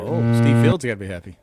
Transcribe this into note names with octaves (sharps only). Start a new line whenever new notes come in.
A#2